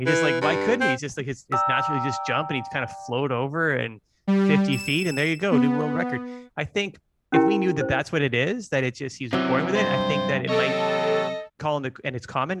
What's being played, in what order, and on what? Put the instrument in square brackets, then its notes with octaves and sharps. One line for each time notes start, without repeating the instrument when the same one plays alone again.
[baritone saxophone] E3
G2
C4
[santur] D5 G5 A#5 [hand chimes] E6
[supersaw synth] G3
E7
B3
[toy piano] C#4 E4 G4 A#4 G5 A#5
C5
[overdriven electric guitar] F#2 E3 [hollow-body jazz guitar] C3 F#3
[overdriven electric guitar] G2 [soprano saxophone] C5
[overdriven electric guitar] G4 C#5 [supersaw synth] A4 [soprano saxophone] D#5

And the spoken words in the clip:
He just like, why couldn't he? He's just like his, his naturally just jump and he'd kind of float over and 50 feet and there you go, new world record. I think if we knew that that's what it is, that it's just he's born with it, I think that it might call into and it's common.